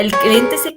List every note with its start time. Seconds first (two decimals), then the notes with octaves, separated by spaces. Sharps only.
0.13 C#5 G#5
0.34 G#4 A#4 B4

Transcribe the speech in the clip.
el cliente se